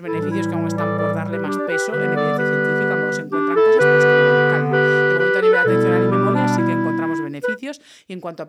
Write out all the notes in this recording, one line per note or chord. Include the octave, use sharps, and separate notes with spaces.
A2 E3 G3 E4 A4
D4
E4
E4
A4 D5
A4 D5
G4 B4
D4 G4
D5
G4 B4
D3 G3 B3 G4 B4
A4 D5
G4 B4
D4 G4
E4 A4
D3 B3 G4 B4
G4 B4
G4 B4
A4
B4
B2 G3 B3 E4 A4
D4 G4
D4
E4
B4